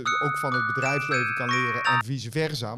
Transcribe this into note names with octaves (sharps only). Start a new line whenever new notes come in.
D#6 E6 F#6 C#7
D6 F#6
D7 E7
E6 G6 G#6 C#7 D#7
C#6 A#6 D7
A#5 D#6 E6 G6 A6 F7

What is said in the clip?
ook van het bedrijfsleven kan leren en vice versa.